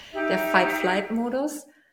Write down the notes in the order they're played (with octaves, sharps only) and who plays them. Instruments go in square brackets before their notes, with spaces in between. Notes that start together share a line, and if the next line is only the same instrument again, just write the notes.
[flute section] D#4 G4 E5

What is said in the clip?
der Fight-Flight-Modus,